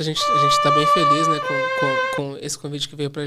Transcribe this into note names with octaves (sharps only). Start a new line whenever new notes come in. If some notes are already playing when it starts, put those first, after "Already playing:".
D5
C5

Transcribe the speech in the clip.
A gente a está bem feliz, né, com, com, com esse convite que veio para